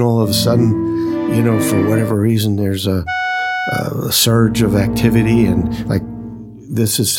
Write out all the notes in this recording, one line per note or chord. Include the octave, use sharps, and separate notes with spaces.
F2 A2 D5
E4
B3 D4
D#3 C4 E4 D5
F#5
A#1 G#2 A3 A#3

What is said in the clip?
all of a sudden, you know, for whatever reason, there's a, a surge of activity, and like this has